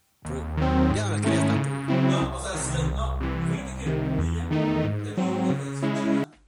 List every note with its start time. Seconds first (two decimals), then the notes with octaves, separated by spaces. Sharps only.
0.25 D#2
0.57 D#3 F#3 C4
0.90 G#2
1.23 D#3 A3 C#4 E4
1.56 C#3
1.88 F#3 C4 E4
2.21 C2
2.55 C3 D#3
2.87 C2
3.21 C3 E3
3.52 C2
3.86 C3 D#3
4.18 E2
4.51 D#3 A3 D#4
4.85 G#2
5.17 F#3 C4
5.50 C#3
5.83 G#3 C#4 E4